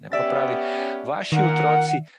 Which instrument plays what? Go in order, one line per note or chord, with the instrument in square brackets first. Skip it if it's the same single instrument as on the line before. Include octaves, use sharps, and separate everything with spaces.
[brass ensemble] B3 C#4 G4 [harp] D5 E5 A6
[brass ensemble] A#2 A#4 [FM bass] D#3 [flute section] F#5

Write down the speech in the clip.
Ne. Pa pravi, vaši otroci